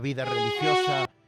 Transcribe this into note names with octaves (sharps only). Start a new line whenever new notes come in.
G#4
F#4